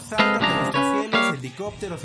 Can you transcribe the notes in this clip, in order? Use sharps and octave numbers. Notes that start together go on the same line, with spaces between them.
G#3 C4 A4 B4 D#5 F5
C#2 C3 F3 D4 G#4 A#5
C#4 B4 C#5
G3 A#3 C#5 F5